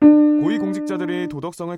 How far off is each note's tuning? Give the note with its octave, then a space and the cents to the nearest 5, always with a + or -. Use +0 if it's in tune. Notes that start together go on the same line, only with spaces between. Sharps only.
D4 +30